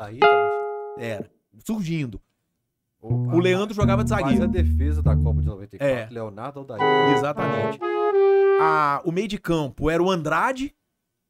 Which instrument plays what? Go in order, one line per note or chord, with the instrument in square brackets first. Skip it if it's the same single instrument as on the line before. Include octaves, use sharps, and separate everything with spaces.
[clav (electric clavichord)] G#4 F5
[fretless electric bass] B2
D#1 B2 A#3
D#1 G#3 A#3
D#2
D#2 D3
[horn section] D#3 C4 G4 G#4 F#5 B5
A#2 C#3 A3
F4 G#4
G4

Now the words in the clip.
Daí tava Era. Surgindo. o, O Leandro jogava de Quase a zagueiro. defesa da Copa de 94. É. Leonardo, Aldair e. Exatamente. A, o meio de campo era o Andrade,